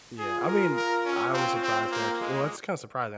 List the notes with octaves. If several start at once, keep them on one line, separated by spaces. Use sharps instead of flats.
F4 G#4
A#4
A#4
C#4
C4
C4
A#3
G#3